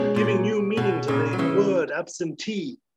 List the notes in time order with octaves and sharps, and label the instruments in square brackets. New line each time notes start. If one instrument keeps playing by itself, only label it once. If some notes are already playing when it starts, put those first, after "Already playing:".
Already playing: [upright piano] B2 G#3 C#4 G#4 C#5
[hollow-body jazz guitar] A#2
B2
A#2 C#3
F#3
C#3 E3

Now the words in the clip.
Giving new meaning to the word absentee.